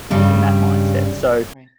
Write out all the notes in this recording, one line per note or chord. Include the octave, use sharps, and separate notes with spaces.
G2 C#3 G3